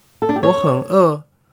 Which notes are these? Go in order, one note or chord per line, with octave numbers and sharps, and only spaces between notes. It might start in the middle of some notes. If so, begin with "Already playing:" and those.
A4
D4
G4
C#5